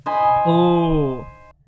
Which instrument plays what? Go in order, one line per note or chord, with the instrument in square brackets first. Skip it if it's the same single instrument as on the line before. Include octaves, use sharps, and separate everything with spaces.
[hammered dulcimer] C5 D#5 G#5 B5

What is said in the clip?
O.